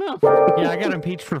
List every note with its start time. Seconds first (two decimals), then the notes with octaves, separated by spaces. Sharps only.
0.23 A4 A#4 C5 D5 D#5 G5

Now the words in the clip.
know. yeah. I got impeached for